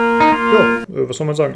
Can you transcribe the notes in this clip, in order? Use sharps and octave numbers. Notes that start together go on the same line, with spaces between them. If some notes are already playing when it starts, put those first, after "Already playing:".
Already playing: A#3 F4
D#4
A#3 F4